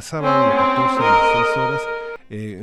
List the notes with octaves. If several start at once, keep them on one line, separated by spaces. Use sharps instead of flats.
C4 C#4
C4
A#4 D#5
A#4